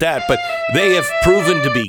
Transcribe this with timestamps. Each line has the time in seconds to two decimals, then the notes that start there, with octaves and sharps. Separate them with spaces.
0.18 F5
0.49 E5
0.79 D5
1.11 E5
1.42 D5